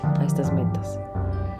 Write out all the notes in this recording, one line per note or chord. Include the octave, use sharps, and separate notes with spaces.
D3 D#3 F3
E2 G#2 E3 F3
G1
F#1 C2 F#2